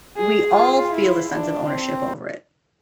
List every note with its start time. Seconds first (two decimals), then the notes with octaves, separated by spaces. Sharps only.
0.17 G#4
0.54 F4
0.92 E4
1.31 D4
1.68 C4